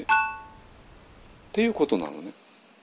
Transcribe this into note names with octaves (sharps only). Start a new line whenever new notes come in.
A5 C#6 F#6 E7